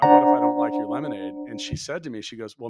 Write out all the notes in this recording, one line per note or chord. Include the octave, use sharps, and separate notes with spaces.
D4 C5 D5 F#5 A#5